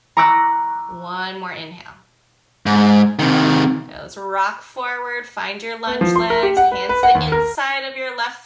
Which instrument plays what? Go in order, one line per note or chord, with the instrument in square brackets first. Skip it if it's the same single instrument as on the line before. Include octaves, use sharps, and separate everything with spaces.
[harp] A#5 C#6 D6 E6 F#6 A#6
[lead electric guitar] G#2
C3 D#3
[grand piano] B3
F3
C6
A#4
G4
F#5
B4
B4
F#5
D#2
A#4